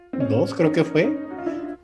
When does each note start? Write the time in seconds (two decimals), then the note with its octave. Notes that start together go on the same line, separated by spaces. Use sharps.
0.13 C4
0.20 C#4
0.62 C#4 D#4
1.04 C#4 D#4
1.31 F#4
1.38 F4
1.46 D4 E4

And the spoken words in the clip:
2, creo que fue.